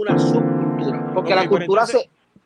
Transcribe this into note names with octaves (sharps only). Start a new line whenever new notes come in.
D3 E3 A#3 C4 F4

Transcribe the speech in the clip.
una subcultura. Porque la cultura se.